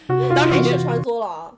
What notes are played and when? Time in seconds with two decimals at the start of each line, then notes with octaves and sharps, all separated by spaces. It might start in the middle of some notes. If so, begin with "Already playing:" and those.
0.09 C3 F#4
0.30 C3 F4
0.43 F4
0.52 E3 F#4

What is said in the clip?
当时已经穿梭了啊。